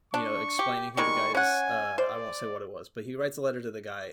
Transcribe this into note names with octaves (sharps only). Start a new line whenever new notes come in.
D4 C#6
G4
D#3 G3 G#3 C#6
C#4 F#5 G#5
C5 D5